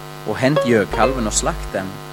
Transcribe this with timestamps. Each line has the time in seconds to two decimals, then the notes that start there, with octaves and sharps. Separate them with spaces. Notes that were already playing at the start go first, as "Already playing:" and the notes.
0.56 C#5
0.93 A#4
1.03 C5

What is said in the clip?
og hent gjøkalven og slakt dem,